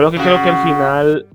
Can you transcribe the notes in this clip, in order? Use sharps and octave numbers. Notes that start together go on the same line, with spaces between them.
C#3 F#4